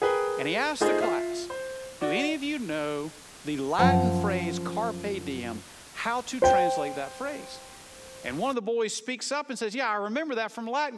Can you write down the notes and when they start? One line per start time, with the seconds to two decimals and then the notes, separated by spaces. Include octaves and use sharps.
0.02 G#4 A#4 B4 G5
0.81 A3 D#4 F4 G#4 C5 D#5
1.01 F4 E5
1.50 C5
2.01 F#4 D5
3.79 F#2 F3 C5 F5 F#5 A5
6.42 C5 G5